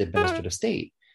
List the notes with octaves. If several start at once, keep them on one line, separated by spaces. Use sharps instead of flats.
G#4
F#4
E4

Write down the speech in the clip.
administrative state.